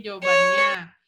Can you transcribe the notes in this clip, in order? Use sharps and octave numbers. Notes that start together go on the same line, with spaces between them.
C#5